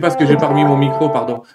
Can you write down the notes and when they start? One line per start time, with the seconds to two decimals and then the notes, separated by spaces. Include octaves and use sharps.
0.05 C4
0.20 A#3
0.35 A3
0.50 G3
0.66 A3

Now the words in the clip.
parce que j'ai pas remis mon micro, pardon.